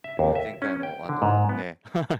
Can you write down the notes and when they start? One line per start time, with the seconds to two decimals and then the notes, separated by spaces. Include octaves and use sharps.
0.04 E5
0.19 D#2
0.35 E5
0.62 C#4
0.83 G5
1.09 D3
1.22 G#2
1.49 B3